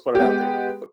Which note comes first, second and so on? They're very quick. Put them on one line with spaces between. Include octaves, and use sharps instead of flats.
G4 B3 G#3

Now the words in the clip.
put it out there. But